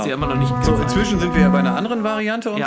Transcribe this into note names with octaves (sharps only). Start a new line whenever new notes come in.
D3 B3
C#3
B2 B3
A2
B2 B3
D3
B3
E3
F#3
C#4